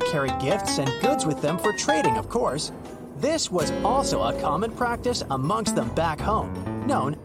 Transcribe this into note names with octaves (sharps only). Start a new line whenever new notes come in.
B4
C4
G3
C#4
A#4
C4
E4
A#5
G#5
A4
D#2 A#2 G3 A3 C4 C#4
A3
F1
C#2
F#2
A2
A2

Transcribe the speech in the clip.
carried gifts and goods with them for trading, of course. This was also a common practice amongst them back home, known